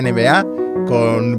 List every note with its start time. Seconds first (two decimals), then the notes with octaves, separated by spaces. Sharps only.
0.04 F#3
0.22 D#4
0.40 B3
0.58 F#4
0.75 F#3
0.93 D#4
1.11 B3